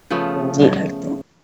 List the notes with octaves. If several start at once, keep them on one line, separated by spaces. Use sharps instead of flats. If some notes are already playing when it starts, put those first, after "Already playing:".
C#3 F3 A3 B3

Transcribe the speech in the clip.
Quindi Certo.